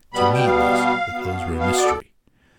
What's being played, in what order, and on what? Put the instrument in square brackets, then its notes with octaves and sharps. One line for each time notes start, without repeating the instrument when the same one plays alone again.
[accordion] B2 G3 B3 B5
G5
F5
B2 B3
F5
D5
A4